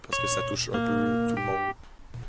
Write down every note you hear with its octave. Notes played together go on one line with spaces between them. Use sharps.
C#5
A#3
G4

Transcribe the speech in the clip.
parce que ça touche un peu tout le monde.